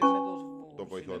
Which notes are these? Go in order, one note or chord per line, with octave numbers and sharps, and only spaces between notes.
C#4 B4 G#5 C#6